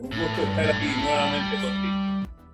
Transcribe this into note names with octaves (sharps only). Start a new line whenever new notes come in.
A2
G2
A2
A2
A3
G3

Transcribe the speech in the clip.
Un gusto estar aquí nuevamente contigo.